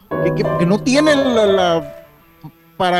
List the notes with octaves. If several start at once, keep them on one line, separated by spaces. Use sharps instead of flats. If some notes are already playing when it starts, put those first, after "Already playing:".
D#2 D#3 F#3 B3 B4 C#5
C5 D5
C5
C#5
D5
D#5
D5 E5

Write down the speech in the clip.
que, que- porque no tienen la, la- para